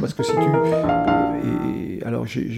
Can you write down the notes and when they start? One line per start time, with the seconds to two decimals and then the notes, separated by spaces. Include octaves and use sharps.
0.19 A#4
0.28 A4
0.36 E3 G#4
0.54 A#4
0.60 E3
0.72 D#5
0.84 A#1
0.89 F5
1.07 A#1 F5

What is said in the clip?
parce que si tu... et, alors je,